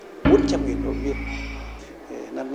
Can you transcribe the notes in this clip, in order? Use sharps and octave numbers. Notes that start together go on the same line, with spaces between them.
A1 C#4 D4